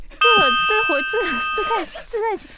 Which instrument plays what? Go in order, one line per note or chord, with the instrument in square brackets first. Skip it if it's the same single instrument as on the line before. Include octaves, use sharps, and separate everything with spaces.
[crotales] D#6 G6 E7 G7